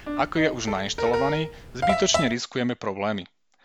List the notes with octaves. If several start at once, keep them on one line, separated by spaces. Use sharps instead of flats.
D4
D#4
A4
A#4
A4
A#4
F5
E5
E5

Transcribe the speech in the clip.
ako je už nainštalovaný, zbytočne riskujeme problémy.